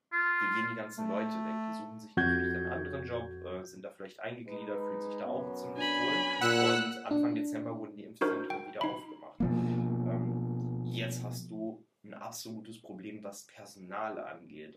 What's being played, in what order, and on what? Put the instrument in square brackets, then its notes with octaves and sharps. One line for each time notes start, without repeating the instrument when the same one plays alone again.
[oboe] F4
[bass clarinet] A3
[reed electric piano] F2 F#4 G6 G#6
[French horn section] G#3 D#4 B4
F#2 B3
[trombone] D4 [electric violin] G#5 B5
[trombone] A#2 [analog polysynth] F#5 E6 F#6
[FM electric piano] D4
[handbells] D4 D#4 F#4 A#4 C5
G5
D#4 B5
[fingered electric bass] B2 F3 A#3